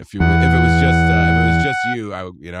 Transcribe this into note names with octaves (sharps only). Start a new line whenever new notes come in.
E2 F#5